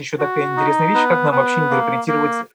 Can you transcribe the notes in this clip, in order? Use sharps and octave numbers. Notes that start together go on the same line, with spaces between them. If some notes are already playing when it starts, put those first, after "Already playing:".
F#4
D#4
B3
B3
A#3
A#3